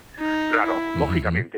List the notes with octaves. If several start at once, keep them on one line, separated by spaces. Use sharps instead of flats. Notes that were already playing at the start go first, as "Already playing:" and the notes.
D#4
E4